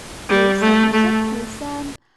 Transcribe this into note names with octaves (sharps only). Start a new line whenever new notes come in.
G3
A3
A3